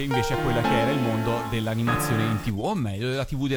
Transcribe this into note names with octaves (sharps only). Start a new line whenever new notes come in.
A#4 G5
D#3 F4
A3 C4 C#4 F4 G#5 A5
A1 D3 F3 D#6 G#6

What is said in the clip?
invece a quella che era il mondo dell'animazione in tv, o meglio della tv dei